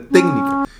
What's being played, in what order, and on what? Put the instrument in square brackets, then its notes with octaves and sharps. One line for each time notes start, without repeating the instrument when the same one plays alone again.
[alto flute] C#4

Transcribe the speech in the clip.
técnica